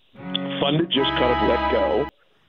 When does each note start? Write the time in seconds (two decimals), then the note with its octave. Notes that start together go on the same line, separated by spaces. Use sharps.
0.16 C#3 F#3
0.97 C#2 D#4 E4 G#5 B5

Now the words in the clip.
fun to just kind of let go